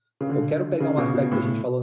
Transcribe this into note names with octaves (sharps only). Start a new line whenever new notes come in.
C#3
D3
C#3
B2
B2
A2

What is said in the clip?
eu quero pegar um aspecto que a gente falou